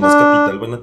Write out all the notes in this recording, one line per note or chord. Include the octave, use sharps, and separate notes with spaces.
D4